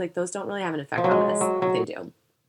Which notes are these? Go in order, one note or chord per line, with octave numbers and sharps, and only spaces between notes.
F3
F#3
G#3
F#3
F#3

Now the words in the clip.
Like those don't really have an effect on us. They do."